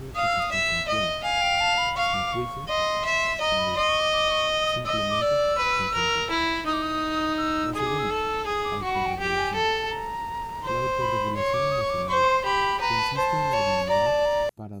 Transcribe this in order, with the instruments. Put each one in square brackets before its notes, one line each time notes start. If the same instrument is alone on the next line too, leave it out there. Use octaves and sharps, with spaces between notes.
[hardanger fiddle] F5 [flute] D#6
[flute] E6
D#6
[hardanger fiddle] E5
D#5
[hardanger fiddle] F5 [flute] G#5
[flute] G5
A5
B5
[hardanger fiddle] F5 [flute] C#6
[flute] D6
C#6
[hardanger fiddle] D#5 [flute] C6
[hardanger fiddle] E5
[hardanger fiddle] D#5 [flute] A#5
[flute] B5
[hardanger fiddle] D#5 [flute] C6
[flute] C#6
D6
D6
C#6
D#6
[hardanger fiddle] D#5 [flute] E6
[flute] D#6
D6
[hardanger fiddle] D5 [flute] E6
[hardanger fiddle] B4
A#4
E4
[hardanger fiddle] D#4 [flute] D#6
[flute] D6
D#6
E6
[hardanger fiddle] G#4 [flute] D#6
[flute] D6
E6
[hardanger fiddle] A4
[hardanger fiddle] G#4 [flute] D#6
[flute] D6
[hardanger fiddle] F#4 [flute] C#6
[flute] B5
G5
[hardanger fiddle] G4 [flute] G5
[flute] G#5
[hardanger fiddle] A4 [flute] A5
[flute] A5
A#5
[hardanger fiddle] C5
[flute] B5
[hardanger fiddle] C#5 [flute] C6
[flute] D6
D#6
C#6
D6
[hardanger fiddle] C5 [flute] C#6
[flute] C#6
C6
[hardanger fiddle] G4 [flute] B5
[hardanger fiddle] B4 [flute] A#5
[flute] A5
[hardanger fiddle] C5 [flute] A5
[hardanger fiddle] C#5
[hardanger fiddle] D5 [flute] A#5
[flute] A5
A#5